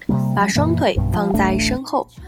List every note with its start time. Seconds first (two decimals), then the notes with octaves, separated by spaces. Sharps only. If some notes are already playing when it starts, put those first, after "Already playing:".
0.09 C3 F3 G3 A#3
0.38 F#3 G#3
0.55 F#2 A#2 E3 A#3
0.96 B1 G2 B2
1.13 F3
1.34 D1 A1 A3 D4